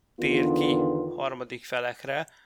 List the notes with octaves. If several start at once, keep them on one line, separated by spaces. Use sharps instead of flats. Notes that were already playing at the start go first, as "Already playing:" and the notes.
E2 D3 D#3 B3 F4